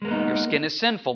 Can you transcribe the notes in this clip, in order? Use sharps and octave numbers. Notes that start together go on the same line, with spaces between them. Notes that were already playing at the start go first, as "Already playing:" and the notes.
G#3 A#3 B3 D#4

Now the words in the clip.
Your skin is sinful.